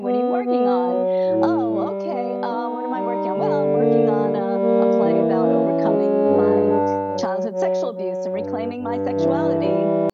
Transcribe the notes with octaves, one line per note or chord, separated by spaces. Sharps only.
B3
B3
F#3
A2
G3
B3
D#4
G3
D3
A#3
G3
A#3
E3
C#4
G#3
G2
D4
F#3
F#3
F#3
G2
G2
E3
G3